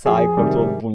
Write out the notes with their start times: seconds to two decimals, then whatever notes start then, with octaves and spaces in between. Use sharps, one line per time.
0.06 F2 G#4
0.37 C3 D#3 G3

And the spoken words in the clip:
să ai control bun